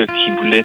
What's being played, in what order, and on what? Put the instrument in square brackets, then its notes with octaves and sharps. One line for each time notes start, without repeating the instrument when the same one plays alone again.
[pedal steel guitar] F4